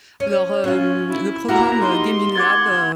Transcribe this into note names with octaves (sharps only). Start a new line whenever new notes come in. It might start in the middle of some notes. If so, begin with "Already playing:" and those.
C#4
C#4 F4 F#4
E4
A#3 E4 F#4 G4 F#5 A#5
D#4 C6
F#5 D6 G#6 A6